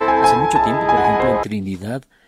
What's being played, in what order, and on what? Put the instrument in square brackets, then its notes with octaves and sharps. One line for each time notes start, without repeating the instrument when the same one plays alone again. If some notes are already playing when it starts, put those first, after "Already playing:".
Already playing: [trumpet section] C4 E4 A4 C5 [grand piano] A5
[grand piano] G#5
G#5
[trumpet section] E4 G#4 D#5 [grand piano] A5
[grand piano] G#5
F#5
G#5
C5